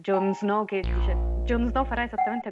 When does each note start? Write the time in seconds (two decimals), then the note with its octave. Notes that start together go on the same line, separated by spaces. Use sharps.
0.14 G#5 A#5
0.84 A#1
2.18 F#5 G#5